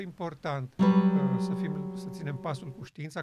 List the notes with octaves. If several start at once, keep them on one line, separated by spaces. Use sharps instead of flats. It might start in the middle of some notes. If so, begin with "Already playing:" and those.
F#3 G3 B4